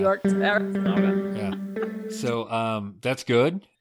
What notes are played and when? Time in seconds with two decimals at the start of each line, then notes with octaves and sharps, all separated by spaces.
0.25 G3
0.75 G3
0.86 F#3
0.97 G3
1.76 A3